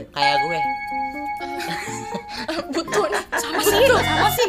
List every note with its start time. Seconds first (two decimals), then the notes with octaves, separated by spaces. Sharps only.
0.22 G#5 C#7
3.64 F#1 D#4 A#5 G#6 A6 F7
4.00 F5 F#5 A#6 C7 C#7